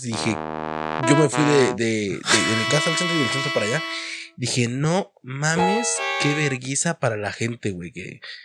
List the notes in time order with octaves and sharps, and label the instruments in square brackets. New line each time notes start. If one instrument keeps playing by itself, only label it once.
[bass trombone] D#2
E4
B2
[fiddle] E4 C#6
[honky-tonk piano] A#4 G#5 [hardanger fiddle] E5
[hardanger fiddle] G4 C#5